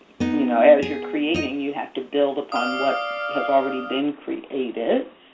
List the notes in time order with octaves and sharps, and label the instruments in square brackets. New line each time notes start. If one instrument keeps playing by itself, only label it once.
[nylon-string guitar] B3 D#4
G#4
D#4 D#5
[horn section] D5 F5 [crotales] D#6 F6